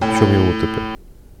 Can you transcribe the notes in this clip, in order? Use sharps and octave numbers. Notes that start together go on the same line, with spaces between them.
A2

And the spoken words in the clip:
В чем его УТП?